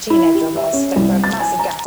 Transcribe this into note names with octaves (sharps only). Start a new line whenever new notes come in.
E4
G4
E5
C#4
C2
A6
G#5
A#5